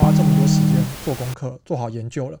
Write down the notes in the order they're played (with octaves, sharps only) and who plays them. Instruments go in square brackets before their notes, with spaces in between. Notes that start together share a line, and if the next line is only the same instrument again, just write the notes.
[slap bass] D#3 G3